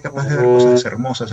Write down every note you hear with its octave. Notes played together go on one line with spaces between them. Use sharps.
C#3
A2
B2